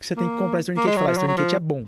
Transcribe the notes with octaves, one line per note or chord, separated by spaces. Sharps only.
A#3
A#3
G#3
F#3
F3
F#3
F#3
F3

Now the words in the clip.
que você tem que comprar esse torniquete e falar, esse torniquete é bom.